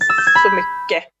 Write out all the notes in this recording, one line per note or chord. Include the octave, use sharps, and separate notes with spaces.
A6
E6
G6
G#6
B5